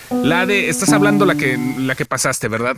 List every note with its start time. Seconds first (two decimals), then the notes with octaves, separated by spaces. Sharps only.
0.11 B3
0.88 D3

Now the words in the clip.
la de, estás hablando la que, la que pasaste, ¿verdad?